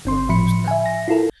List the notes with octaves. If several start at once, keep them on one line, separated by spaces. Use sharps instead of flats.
G1 C4 C6
A2 F3 B5 C#7
E5 G#5
A#6
E4 F4 A4 A#4